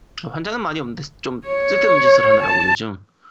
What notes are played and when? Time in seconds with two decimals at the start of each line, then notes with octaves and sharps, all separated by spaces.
1.47 C#5
2.43 A5